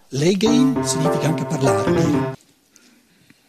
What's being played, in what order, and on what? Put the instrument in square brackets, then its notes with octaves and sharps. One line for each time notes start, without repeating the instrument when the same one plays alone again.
[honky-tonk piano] D3 [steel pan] A4 E5 G5 A#5
[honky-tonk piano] C3
[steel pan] F4 A4 D5 G5
G4 D5 F5 A#5
[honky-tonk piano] F3
E3
D3
C3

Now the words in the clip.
Legein significa anche parlare, dire.